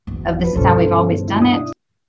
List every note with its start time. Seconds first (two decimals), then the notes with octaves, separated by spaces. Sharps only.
0.07 F#1 E2
0.41 F3 B4
0.56 G2 B2 C#4 A4 C5
1.25 D2 E4
1.42 D4 E4 D#6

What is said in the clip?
of this is how we've always done it